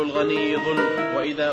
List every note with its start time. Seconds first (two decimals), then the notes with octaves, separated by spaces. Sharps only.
0.15 G#4
0.36 D#4
0.57 D#4
0.77 A#4 B4
0.97 E4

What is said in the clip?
الغني ظلم وإذا